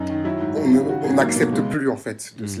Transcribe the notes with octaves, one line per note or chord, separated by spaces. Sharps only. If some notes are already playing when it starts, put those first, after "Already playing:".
Already playing: F#2 D#4
D#3
F#3 E4
G#2
F#3
C#3
D#3 F#4
G#2 G#4
F#3 A#3
B2 A#3
C#3 G#3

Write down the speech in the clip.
on n'accepte plus en fait de se hmm.